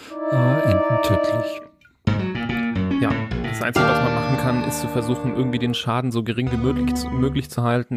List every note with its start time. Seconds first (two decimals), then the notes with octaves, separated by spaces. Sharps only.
0.11 D#4 E4 D5
2.07 G#2
2.19 F#3
2.35 A#2
2.49 A#2
2.75 F#2
2.91 C#4
3.10 A2
3.31 A#1
3.44 A2
3.76 D#2 D4 G4 F5
6.47 D2 B3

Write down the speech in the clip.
äh, enden tödlich. Das Einzige, was man machen kann, ist zu versuchen, irgendwie den Schaden so gering wie möglich, möglich zu halten.